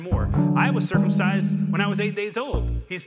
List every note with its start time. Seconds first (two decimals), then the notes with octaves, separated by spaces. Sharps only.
0.12 F1 C#2 G2
0.35 D3 E3 F#3 D4
0.94 D#3 G3 G#3
2.54 A#1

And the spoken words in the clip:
more. I was circumcised when I was eight days old. He's